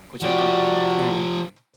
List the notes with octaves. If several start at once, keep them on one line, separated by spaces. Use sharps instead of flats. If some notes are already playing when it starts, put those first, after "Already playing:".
F3 F#4 G4 D5